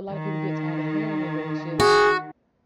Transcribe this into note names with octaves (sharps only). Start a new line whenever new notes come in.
D#3
F#4 G#4